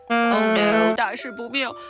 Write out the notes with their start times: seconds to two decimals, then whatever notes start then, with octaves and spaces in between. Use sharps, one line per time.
0.10 A#3
0.33 A3
0.57 G#3
0.72 A3